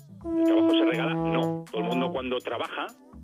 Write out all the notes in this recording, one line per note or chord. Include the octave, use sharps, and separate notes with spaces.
E4
E3
F3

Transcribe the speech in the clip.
¿El trabajo se regala? No. Todo el mundo cuando trabaja,